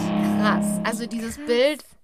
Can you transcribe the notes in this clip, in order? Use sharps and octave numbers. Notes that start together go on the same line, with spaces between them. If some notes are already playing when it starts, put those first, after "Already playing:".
Already playing: F3 G#3 D#4 D#5 G5